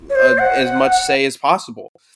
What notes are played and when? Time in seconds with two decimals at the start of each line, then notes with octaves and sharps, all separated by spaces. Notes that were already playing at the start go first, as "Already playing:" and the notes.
0.10 C#5
0.15 C5
0.39 F#5